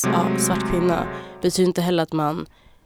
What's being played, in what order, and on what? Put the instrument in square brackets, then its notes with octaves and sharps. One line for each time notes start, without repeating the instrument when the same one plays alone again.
[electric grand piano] C3 F#3 G#3 A3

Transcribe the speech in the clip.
ja, svart kvinna betyder inte heller att man